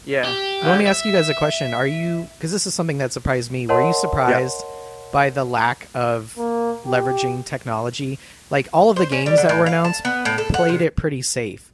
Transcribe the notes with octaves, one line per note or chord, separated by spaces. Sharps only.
G4
E5
A#4 C#5 D#5 F#5 A5 C6
A#3
G4
C5
C#4
G3
D3
A2
F5
A5
B3
A2
A4
F#5
C3